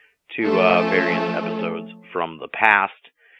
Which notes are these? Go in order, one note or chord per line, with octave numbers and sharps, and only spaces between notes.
F3 A3 C#4 A4